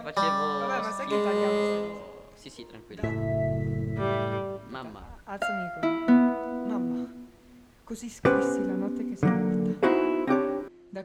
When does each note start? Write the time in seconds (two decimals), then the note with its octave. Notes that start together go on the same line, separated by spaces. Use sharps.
0.17 G3
1.11 G#3
3.03 F#1 A2 E5 B6
3.98 G3
5.42 F5
5.83 E4
6.08 B3
8.25 B3 C#4 G4 B4 C5
9.23 D3 F#3 A#3
9.83 B3 D#4 E4 F#4 G#4 C5
10.27 C4 D4 G4 C#5